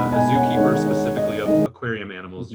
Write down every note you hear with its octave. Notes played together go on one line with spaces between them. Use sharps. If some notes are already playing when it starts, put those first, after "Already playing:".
Already playing: B2 G#3 D#4 F#5 G#5 B5
D#5 G#5
C#5 F#5
D#3 G#3 D#4 C#5 F#5
C#5
D#5
D#3 G#3 D#4 D#5